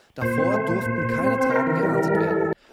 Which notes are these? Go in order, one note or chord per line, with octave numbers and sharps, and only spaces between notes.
A#2 C5
C4
A3
A#2
A#2
A#2
C4
C4
C4 A#4
E3
G3
E3
E3 A4
G3